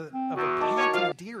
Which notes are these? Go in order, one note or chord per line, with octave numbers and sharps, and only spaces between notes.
C4
E2 F#4
D#3 A5 D6
A2 C#4 C#5
F3 F5